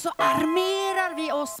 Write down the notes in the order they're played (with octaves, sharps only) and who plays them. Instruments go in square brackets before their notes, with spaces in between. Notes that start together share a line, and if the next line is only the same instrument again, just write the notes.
[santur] E5 G#5 C6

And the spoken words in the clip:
så armerar vi oss